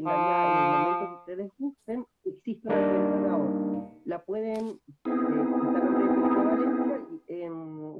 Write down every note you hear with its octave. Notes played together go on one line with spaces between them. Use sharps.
F3
G3 A#3 D4 D#4
B3 C4 D#4 E4 G#4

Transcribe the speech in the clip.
en realidad en el momento que ustedes gusten, existe una cuenta de ahorro. La pueden, de, está a nombre de Felipe Valencia, y, em,